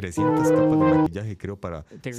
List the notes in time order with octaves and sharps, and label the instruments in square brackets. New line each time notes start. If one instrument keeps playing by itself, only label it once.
[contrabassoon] D#3 [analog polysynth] B4
[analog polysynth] A4
A#4
B4
C5
C5
B4